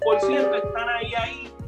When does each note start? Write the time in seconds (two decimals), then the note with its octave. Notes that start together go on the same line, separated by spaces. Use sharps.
0.02 D5
0.12 G#5
0.22 G4
0.33 D5
0.43 G#4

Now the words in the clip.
porcientos están ahí, ahí,